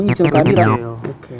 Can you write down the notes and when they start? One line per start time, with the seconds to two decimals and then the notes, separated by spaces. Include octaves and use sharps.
0.08 B2
0.24 D3
0.35 C3
0.46 B2
0.56 A2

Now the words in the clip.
nyicil ke Adira. Oke.